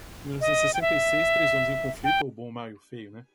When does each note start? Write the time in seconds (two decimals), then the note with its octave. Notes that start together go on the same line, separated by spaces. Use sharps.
0.41 D#5
0.74 G5
0.81 E5
2.04 G5